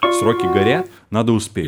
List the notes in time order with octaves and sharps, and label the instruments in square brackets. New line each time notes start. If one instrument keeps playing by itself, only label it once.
[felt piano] F4 D5 [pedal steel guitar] C#6
[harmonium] F#4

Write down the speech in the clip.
сроки горят, надо успеть.